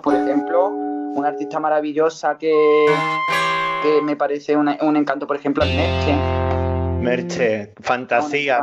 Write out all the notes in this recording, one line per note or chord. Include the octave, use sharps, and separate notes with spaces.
D4 G#4 F#5
C6
D#3
E3 G4 C#5
F2 C3 F3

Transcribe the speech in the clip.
Por ejemplo, una artista maravillosa que, que me parece una- un encanto, por ejemplo, es Merche. Merche, fantasía.